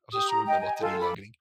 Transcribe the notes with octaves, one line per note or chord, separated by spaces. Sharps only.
G4 D#6
A#5
D#5 G5
G#5
F4 A4
B5 D6